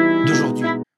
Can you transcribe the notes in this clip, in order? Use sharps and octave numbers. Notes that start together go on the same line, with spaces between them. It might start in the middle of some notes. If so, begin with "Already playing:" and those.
Already playing: E3 G3 B3 D#4 E4 F#4
B2 G#3 B3 D#4
E4